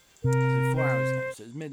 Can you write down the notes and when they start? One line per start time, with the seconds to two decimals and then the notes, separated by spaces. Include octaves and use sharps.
0.24 C3 A#4
0.76 C5